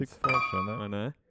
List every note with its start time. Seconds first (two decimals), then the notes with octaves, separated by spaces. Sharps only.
0.24 D#6
0.29 D7
0.34 C#6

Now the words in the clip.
tik forši, ne? Vai ne?